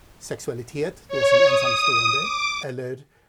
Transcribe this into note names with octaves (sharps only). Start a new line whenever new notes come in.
C#5
D#6
D6